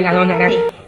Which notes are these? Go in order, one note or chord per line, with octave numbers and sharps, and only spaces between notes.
A4
A#4
A#4